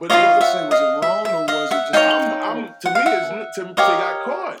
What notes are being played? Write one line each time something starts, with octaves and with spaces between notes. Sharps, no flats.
F4 A#4 C#5 D#5 F5
E5 F#5
D#5 F5
E5
E5
D#5 F5
E5 F#5
D#4 G#4 C#5 F5 G5
F#5
F5
E5 F#5
G4 A#4 C#5 D#5 F5